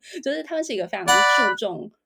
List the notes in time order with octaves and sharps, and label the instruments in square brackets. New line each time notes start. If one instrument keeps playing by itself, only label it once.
[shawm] D5 [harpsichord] F#5 [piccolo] B5 [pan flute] F#6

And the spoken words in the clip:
就是他们是一个非常注重。